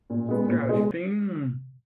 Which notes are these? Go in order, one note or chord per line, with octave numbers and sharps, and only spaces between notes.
A#2
G#3 B3
A#2
G#3 B3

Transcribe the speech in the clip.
Cara, acho que tem